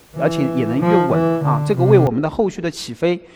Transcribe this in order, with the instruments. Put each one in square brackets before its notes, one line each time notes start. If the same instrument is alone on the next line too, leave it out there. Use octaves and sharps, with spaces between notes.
[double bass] E3
F3
E3
D3
C3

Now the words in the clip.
而且也能越稳啊。这个为我们的后续的起飞